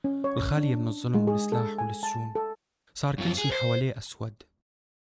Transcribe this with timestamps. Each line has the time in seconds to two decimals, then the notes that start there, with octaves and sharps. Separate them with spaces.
0.04 C#4
0.24 C#5
0.57 D4
1.15 G#3
1.27 G#4
1.52 A4
1.78 G#5
2.03 A5
2.35 A4
3.18 F#2 F4
3.38 G#4
3.52 C5